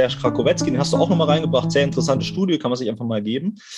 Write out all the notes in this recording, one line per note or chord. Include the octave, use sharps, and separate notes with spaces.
C#3
A2 D4
E3
E3 D4
E3
A2 C#4
E3
E3
A2
E3
G#2
E3
G#2